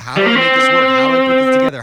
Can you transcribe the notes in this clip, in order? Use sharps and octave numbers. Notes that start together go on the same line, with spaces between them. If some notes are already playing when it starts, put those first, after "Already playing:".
G3
A#3
C4